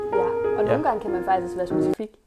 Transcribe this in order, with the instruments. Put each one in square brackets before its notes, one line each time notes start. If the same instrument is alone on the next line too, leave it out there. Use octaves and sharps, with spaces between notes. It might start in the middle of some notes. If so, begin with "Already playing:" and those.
Already playing: [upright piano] G#4
A#4
G#4
F4
D#3 F#3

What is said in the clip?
ja. Og nogle Ja. gange kan man faktisk være specifik.